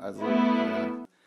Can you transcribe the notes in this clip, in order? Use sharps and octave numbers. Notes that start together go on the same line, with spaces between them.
A3 B3 E4